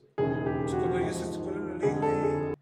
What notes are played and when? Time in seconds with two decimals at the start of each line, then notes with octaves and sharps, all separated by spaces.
0.18 E1 D#2 C#3 G#4
0.46 G4
0.72 F#4
1.01 G#1 G#2 F3
1.83 F2 D3 G3 G#4
2.02 A4
2.23 G#4